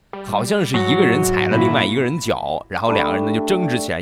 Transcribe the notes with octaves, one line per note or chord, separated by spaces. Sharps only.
G3
G#2 F#3 F#4
A#2 E4
G3 A3 D4